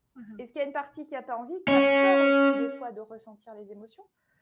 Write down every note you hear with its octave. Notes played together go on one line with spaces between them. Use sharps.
C#4